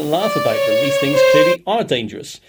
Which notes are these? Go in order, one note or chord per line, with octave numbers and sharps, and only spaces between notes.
D5
C#5
C5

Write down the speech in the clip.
laugh about them. These things clearly are dangerous.